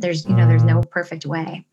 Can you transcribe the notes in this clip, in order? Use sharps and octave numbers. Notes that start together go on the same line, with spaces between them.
A#2